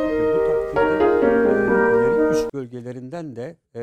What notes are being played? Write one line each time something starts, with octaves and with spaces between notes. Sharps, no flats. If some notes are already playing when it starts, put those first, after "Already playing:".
Already playing: D#4 C5 D#5
A#4
G4
G4
D#4 A#4 C#5
F4 G#4 A#4
A#3 C#4 G4
G#3 C4 G4
G3 A#3 A#4
A#4
D#4